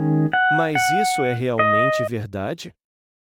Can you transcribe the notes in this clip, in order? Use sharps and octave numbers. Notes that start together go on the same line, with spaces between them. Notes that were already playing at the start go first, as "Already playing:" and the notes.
Already playing: D#3 G#3 C#4
F#5
F#5
D#5